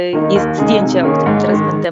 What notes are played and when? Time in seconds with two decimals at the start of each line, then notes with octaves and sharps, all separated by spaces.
0.13 D#3 A#3 D#4
0.35 D#2
0.58 C#3 G#3 D#4 G#4
0.80 C3
1.03 D#3 A#3 C#4 G#4
1.26 G#2
1.48 D#3 G#3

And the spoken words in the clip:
jest zdjęcie, o którym teraz będę